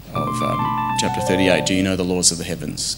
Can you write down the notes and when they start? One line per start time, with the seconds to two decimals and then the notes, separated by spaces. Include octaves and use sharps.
0.15 B2 A3 D4 D6
0.27 C6
0.41 D6
0.53 C6
0.59 A5
0.65 B5
0.78 A5
0.89 B2 G3 C4 A5
1.09 F#5
1.19 C5
1.27 D5
1.65 E3 B3 D4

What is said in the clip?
of um, chapter 38. Do you know the laws of the heavens?